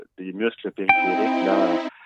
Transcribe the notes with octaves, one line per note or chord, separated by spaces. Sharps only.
C4 D#4 E4 G5